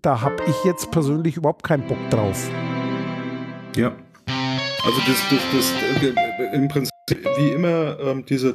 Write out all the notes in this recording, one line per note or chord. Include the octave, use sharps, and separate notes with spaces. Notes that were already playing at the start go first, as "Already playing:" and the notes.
F3 D4 A4
D#4 C5 A#5 C6
A#3
B2 E3 G3 C4 E4
C3
C#5
D#2 C6
G3
C4 F4
G4
F5
C#5